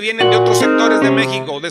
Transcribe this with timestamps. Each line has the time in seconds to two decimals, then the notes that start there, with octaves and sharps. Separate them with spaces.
0.20 A#2 F#4
0.60 G#3 C4 D#4 A#4
1.02 C3 C#4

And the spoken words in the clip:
vienen de otros sectores de México, de